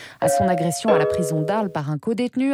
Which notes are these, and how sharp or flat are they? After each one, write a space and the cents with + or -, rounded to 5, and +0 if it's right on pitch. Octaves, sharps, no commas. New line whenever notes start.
C#5 +0 F5 +0
G#4 +0 B4 +0 D#5 +0